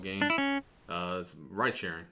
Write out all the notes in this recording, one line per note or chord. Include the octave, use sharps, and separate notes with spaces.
D4
E4
C#4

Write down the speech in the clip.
game. Uh, it's ride sharing.